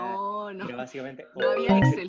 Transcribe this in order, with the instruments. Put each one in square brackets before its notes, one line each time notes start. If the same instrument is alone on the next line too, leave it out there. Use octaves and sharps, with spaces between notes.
[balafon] A#4 C5
G4
[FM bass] G3 [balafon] D5 E5 A#5
[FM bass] C3 [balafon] D#4